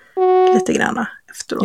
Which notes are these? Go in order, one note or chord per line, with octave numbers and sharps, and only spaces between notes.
F#4